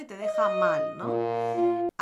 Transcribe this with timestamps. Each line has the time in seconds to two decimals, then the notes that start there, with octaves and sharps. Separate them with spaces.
0.22 D#5
1.03 A#2
1.55 F4